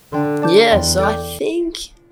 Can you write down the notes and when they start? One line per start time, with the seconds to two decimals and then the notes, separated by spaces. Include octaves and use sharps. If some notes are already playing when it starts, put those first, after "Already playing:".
0.13 D3 A4 D5 G5 C6
0.42 D5 A5 D6 G6
0.70 E2 D5 G5 C6
0.99 A4 D5 G5 D6 G6